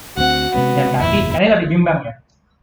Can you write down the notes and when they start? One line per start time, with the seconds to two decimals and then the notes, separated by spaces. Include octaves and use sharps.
0.17 D2 C4 F#4 F#5
0.55 C3 G#3 B3 C#4
1.00 F#1 E2 A#2 E4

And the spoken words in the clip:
Jalan kaki, karena ini lebih bimbang ya